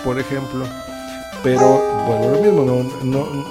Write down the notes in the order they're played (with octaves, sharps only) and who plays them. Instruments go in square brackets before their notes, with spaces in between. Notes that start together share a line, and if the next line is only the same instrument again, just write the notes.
[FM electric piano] G4 G#4 D#5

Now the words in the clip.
por ejemplo. Pero bueno, lo mismo, no,